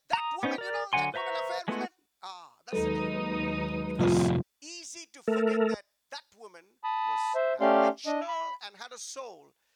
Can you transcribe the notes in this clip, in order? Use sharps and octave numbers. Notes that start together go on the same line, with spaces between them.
A#5 D#6
B3 C#4 D#4 C5
A#4 D5
D3 F#3 F#5 G#5 C6
B4 C5 E5 A#5 C#6
G#3 A3 B3 E4 F#4
D#2 F#3 G#3 D#4 A4 B4 D#6
C2 F2 F4
A3 A4 A#4
A5 B5 D#6
C5 E5
A3 C#4 G4 D5 F5 C6
D4 D#5
B5